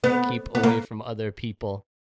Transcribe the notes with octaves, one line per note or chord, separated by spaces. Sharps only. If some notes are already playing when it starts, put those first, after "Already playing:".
B3
B3
A#3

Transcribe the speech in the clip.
keep away from other people.